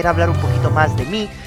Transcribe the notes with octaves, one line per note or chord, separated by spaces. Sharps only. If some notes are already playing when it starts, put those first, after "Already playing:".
F#2
C#3
B2
A2
A5